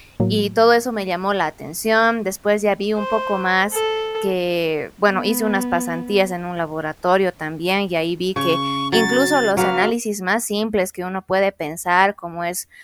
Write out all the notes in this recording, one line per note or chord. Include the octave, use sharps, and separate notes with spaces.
A2 F#3 A#3
C5
A4
B3
C#3 C#6
F#3 A6
F#3 A#3 B4 F5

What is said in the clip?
y todo eso me llamó la atención. Después ya vi un poco más que, bueno, hice unas pasantías en un laboratorio también y ahí vi que incluso los análisis más simples que uno puede pensar, como es